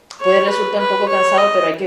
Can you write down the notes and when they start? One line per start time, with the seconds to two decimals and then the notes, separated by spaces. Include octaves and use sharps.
0.21 C#5
0.50 B4
0.79 B4
1.09 C#5
1.38 D#5